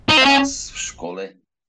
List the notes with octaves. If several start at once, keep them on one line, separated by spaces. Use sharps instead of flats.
D#4
C4
C#4